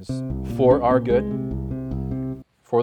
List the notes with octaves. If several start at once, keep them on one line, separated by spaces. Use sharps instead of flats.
C3
C2
A#2
C2 C#4
A#2 C4
C2 G#3
C3
C2
C3
C2
C3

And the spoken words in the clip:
it's for our good, for